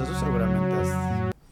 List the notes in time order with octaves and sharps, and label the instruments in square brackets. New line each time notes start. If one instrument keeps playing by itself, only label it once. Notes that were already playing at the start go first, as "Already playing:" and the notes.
Already playing: [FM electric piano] C#2 C#3 [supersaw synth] F#3
[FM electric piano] C#2
C#3
F2
A2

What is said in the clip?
esos seguramente has